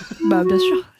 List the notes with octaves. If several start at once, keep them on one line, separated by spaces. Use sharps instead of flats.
E4
F#4